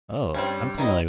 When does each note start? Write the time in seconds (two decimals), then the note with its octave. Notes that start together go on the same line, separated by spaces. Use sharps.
0.34 G2 G3 C4 C#4
0.78 D#3 E4 D#5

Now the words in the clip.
Oh, I'm familiar